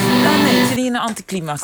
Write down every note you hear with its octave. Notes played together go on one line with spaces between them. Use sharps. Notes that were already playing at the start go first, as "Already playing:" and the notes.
Already playing: B2 G3
B3
A3
B3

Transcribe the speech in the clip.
Uh, nee, ik zit niet in een anticlimax.